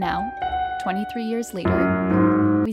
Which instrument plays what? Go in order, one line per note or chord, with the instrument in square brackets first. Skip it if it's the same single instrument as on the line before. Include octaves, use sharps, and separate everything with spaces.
[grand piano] G5
F#5
F#2
G#2